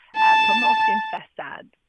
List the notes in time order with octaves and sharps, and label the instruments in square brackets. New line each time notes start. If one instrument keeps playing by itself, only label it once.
[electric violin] A5